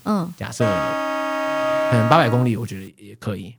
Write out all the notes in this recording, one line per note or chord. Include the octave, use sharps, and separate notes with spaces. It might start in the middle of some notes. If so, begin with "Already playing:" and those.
C#4 D#4 D#5